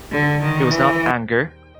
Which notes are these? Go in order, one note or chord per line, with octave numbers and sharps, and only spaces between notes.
D3
D#3
E3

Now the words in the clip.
It was not anger,